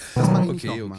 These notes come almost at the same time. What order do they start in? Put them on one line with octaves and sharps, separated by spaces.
B2 D#3 G3 F#3